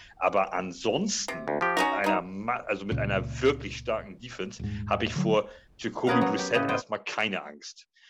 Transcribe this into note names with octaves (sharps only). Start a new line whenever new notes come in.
C3
D2
F3 G4
C#4 D#4 F#4 A#5
B3 D#4
C#2 A#2
D#1 G#2
D3 F#3
B3 C#4 G#4 A#4 B4 F5
F#3
G4
A2 C#3 G4 A4 B4 D#5
B3 C5 G5